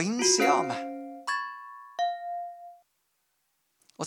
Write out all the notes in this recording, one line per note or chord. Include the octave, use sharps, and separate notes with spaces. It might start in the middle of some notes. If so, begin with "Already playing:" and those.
F4 F#4
C#4 C5 F5 C7 D7
B5 C#6 G#6 A6
F5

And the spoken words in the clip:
innsida av meg? Og